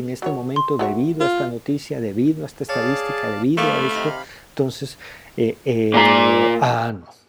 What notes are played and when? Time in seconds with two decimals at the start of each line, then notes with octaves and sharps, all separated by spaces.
0.22 F#3 C#5
0.56 C6
0.79 F#3 A3 C#5
1.20 F4
2.69 G#4 C#5 D5 F5 A5
3.57 F3 A3 A#3 D5 F5 B5 C#6
3.95 C3 D#4
5.94 A#2 A#5